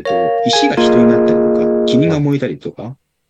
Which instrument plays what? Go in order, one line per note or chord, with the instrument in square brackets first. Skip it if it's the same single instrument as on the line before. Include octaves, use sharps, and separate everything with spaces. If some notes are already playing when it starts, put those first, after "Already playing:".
[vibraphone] A#4 F5 [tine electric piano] C#5
[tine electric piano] G#4 G#5
[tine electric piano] A#3 F4 A#4 [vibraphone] G#4 D#5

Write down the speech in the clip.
えっと、石が人になったりとか、霧が燃えたりとか、うん